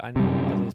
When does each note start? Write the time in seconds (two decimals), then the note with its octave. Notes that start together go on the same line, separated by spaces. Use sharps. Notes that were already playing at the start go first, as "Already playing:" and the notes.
0.16 C3
0.19 G3
0.23 F#2